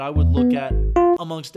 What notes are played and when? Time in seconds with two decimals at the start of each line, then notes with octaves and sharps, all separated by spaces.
0.16 E2
0.37 B3
0.56 F5
0.71 G#1
0.96 F4